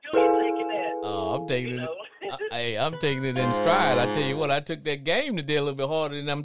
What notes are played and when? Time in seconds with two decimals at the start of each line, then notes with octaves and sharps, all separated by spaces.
0.13 E4 G#4 A4 B4 F5 G#5
2.93 B4
3.36 G#2 F4 C5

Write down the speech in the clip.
Jr. taking that? Uh, I'm taking You it. I- hey, I'm taking it in stride. I tell you what, I took that game today a little bit harder than I'm